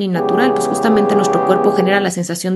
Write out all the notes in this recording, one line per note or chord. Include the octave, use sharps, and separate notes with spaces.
E2 C#3 G#3 B3 G4 G#4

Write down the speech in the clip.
ni natural, pues justamente nuestro cuerpo genera la sensación